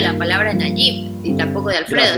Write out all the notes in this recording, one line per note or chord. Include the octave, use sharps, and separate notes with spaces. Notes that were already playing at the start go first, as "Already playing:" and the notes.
Already playing: G2 D#3 A#3 F4
G2 F3 A#3
G2 D3 G3 C4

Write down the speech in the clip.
la palabra de Nayib y tampoco de Alfredo.